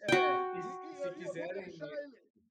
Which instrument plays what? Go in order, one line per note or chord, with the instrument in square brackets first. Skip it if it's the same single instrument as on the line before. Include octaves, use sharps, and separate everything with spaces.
[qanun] F#4 G5